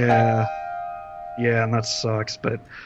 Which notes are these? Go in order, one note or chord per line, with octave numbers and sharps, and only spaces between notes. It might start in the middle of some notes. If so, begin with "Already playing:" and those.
D#5 F5 G5